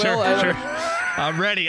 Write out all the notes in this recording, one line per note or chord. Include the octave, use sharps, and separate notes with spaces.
C3 B3 C4 D#4 G4 B4